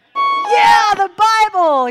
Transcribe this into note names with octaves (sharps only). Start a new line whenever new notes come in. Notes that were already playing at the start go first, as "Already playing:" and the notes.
C#6
G#5